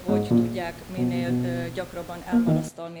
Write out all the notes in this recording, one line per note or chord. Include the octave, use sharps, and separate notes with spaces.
G#2
A#2
B2
B2
B2
A#3
D#3